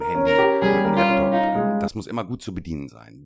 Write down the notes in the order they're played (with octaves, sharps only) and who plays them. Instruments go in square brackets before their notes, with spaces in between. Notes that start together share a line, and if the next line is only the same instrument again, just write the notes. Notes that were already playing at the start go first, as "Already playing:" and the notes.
Already playing: [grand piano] A#4
C#4
[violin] A#4
[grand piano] G4
[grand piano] G3 [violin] G#4
[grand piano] A#4
[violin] F4
[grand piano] C#4
[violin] D#4 [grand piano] F4
[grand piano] G#3